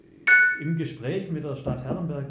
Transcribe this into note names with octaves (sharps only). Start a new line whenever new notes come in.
F#6 A6 C#7